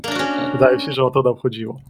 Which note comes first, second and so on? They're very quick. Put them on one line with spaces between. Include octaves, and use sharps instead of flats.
A#3 D4 A#4 F#4 C#4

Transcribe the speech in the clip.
Tak, tak. Wydaje się, że o to nam chodziło.